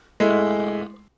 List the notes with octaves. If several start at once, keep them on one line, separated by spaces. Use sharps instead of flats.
G#3 A3 E4